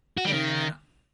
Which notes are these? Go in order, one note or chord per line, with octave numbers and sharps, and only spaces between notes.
F#4
G3
D#3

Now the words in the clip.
and